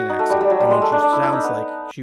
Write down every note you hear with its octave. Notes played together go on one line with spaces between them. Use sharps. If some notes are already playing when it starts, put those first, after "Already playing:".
Already playing: F#4
D#4
A3
G3
G3
F#3
G3
G#3
A3
D4
D4
E4
E4
D#4
B3